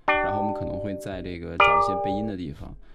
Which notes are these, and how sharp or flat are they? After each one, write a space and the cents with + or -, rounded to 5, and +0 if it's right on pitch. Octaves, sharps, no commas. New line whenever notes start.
D4 +25 G4 -30
G4 +45 A#4 +0 D5 +0